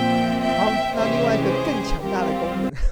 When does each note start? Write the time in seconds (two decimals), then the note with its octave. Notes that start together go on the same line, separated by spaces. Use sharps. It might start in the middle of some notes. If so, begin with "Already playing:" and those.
Already playing: A#2 F3 C4 E5 G5
0.42 E5 G5
0.95 C3 E3 G#3 C#4 G4 C5 E5
1.48 G#4 C5
2.01 G3 C4 F4 G4 A#4